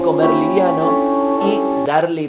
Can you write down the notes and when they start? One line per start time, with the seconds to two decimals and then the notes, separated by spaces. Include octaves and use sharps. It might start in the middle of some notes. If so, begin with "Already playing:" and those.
Already playing: F3 C#4
0.21 A#3 E4 G4 C#5
0.80 C#4 D4 A4 C#5
1.39 G3 C#4 D4 A4 D5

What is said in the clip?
comer liviano y darle